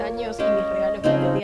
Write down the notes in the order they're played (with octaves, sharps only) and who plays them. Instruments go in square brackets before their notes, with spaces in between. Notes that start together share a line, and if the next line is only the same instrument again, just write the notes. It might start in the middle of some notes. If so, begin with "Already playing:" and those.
Already playing: [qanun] A#3 F4 A#4 [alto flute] C#5
[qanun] G#3 C#4 G4 [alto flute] D#5
[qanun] C#3 F3 C4 D#4 [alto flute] D#5
[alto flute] C#5
C5